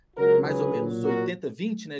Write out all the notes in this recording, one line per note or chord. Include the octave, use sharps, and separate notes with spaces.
C#2 C#3 F#3 F#4 A#4
G#4 B4
A#2 F#3
F#4 A#4